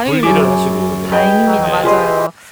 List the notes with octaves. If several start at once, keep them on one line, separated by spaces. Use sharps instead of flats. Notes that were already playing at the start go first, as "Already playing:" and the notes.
F#2 G#4 D6
G#4 B4 D#5 G5 G#5
F4 G4 G#4 B4 C5 D#5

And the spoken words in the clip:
분리를 하시고 이제. 다행입니다. 아, 맞아요.